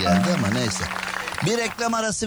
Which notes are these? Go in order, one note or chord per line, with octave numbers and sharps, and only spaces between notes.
F#3 F5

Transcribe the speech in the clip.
geldi ama neyse. Bir reklam arası